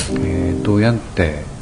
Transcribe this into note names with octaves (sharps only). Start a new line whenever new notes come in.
C3 D#3 G3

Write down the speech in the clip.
えー、どうやって